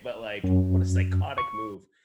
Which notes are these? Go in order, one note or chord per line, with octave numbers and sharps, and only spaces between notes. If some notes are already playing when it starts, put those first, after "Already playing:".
F#2
C#6